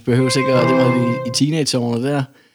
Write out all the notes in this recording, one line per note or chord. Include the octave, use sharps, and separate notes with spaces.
C5
C3 E3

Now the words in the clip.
behøver ikke, og det var i, i teenageårene der.